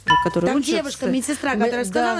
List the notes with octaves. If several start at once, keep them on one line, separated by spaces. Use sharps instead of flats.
B5 A6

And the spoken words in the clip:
которые Там учатся. девушка, медсестра, Да, которая сказала, да.